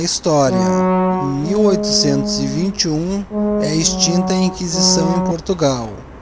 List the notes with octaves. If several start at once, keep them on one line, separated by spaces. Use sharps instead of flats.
F#3
G#3
G#3
F#3
F#3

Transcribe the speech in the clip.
história. Em 1821, é a extinta Inquisição em Portugal.